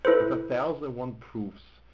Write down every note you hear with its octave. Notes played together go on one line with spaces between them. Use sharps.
E4 A4 B4 C5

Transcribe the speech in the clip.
with a thousand and one proofs,